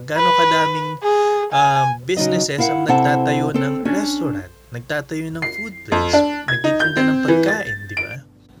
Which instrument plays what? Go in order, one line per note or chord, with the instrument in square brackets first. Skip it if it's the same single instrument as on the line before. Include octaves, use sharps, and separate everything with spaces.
[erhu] B4
G#4
G#5
[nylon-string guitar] C#3 F#3 D#4 D#5
E4 A#4 F5 F#5
C3 C4 E4 A4 F#5 A5
C4 A4
C#4 D4
[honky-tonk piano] C7
F2
D4
G#6
D#4
G6
C4
E3
A6
D7